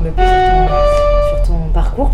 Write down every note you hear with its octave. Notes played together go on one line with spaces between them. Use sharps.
F#4
D5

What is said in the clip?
peu plus sur ton, sur ton parcours.